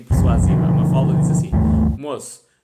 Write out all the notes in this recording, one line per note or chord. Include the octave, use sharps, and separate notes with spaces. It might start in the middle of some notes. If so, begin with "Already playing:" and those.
F#1 B1 F2 E3
B2 D3 D#3 F3
D2 G2 E3 A3